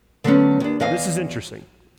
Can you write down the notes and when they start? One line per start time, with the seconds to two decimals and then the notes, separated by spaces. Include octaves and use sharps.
0.24 D3 F#3 A3 B3 C#4
0.60 D#2 D4
0.80 E2 D#5 F5 G#5